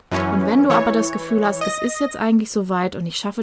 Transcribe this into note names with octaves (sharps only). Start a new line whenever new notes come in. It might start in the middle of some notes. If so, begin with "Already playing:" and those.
F#2 E3 C#4
E3 C#5
D#5 A#6